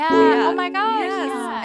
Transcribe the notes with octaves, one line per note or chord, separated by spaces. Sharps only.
C#4 F#4 A4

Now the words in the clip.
Yeah. Oh my gosh. Yes. Yeah.